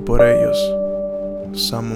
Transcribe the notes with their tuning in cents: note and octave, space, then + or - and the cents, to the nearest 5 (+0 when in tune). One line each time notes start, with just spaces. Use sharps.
D5 -10